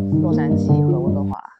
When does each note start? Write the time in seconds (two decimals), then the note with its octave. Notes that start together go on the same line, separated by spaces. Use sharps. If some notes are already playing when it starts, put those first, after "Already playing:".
Already playing: G2
0.12 D#3
0.31 A#3
0.50 G2
0.69 D3
0.88 F3
1.07 G2